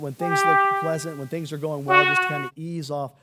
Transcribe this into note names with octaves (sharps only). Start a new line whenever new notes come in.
G4
F#4